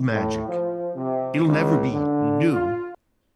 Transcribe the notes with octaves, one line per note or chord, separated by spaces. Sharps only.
A2
F3
C3
C#2
D3
F4